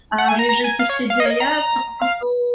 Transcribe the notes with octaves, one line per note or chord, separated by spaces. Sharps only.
F#5
G#5
A#5
A#5
G#5
F5
C#5
F5
D#5
C#5
D#5
A#5
F5